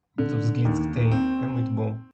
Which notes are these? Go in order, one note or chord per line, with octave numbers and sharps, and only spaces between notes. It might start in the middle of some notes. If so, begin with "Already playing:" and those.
D3
D#2
C4